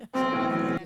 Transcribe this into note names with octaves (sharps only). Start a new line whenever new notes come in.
B1 C4
A2 E3
B1